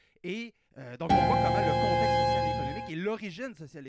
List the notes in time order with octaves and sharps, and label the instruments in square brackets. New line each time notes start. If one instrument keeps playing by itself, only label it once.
[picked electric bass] D2 A#2 F3 [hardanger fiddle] C5 G#5 [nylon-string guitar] E5 G5